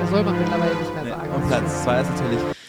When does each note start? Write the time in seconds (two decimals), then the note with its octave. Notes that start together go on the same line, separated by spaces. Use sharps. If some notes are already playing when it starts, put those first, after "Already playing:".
Already playing: G#2 F3
0.20 B4
1.12 F2 D3 F3
2.05 D5